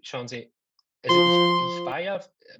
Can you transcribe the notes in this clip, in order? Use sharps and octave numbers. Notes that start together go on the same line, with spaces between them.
F3 C6